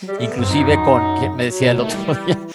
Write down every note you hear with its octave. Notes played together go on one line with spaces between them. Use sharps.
G3
A3
B3
G2 C4
F#2 D#4
E2
F#2
F#3
B2
D#3 A3
E3 G3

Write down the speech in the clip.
Inclusive con, quien me decía el otro día,